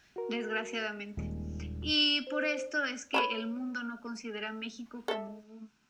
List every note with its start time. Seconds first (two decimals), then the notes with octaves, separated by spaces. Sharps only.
0.16 F#4 A#4
1.17 D#1 D#2 A#2 G#3
2.27 C5
3.14 B4 C#5 B5
5.08 A4 E5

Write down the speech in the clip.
desgraciadamente. Y por esto es que el mundo no considera a México como